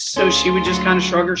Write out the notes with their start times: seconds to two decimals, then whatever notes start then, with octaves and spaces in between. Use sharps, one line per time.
0.16 D2 C#4 F4 G#4 C6
0.66 F#3